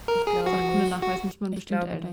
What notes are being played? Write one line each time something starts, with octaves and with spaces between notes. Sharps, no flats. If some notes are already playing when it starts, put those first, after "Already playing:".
A#4
G#4
F#4
F#4